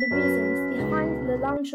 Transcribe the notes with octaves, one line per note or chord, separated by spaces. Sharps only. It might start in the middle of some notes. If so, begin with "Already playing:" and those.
Already playing: B6
F#2 F#3 C#4 F#4 B4
C#2 B2 G#3 D#4 B4